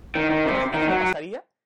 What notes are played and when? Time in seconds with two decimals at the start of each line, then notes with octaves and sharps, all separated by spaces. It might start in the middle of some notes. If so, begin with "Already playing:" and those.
0.15 D#3
0.30 D#3
0.45 C3
0.74 D#3
0.89 F#3